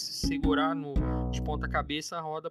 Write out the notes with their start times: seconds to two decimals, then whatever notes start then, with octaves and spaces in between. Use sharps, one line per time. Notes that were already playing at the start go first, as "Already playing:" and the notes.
0.24 C#4
0.43 C#4
0.96 B1 D#4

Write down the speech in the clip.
segurar no de ponta cabeça, a roda